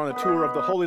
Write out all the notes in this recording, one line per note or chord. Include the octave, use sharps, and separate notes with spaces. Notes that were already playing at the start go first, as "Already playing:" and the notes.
B3
B4
D#5
C#5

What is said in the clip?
on a tour of the Holy